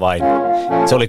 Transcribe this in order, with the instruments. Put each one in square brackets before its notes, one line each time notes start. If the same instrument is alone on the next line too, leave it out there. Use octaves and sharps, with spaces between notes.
[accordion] D#3 G#3 C#4 [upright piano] F4 F5
[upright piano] F4 F5
[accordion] A#2 F3 A3 C#4 [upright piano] F4 F5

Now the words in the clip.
vain. Se oli